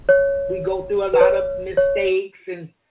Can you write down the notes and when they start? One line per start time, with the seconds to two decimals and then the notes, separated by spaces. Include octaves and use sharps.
0.09 C#5
1.14 B4
1.21 C#5
1.77 C#5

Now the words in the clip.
We go through a lot of mistakes and